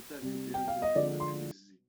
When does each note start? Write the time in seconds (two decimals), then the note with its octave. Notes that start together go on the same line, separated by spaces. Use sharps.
0.22 C3 G3
0.54 G5
0.68 F5
0.82 D#5
0.96 D3 F3 G#3 D5
1.20 C6